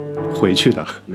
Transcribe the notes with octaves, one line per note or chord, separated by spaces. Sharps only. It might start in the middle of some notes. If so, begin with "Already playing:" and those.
Already playing: D3
D3 E3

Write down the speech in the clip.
回去的。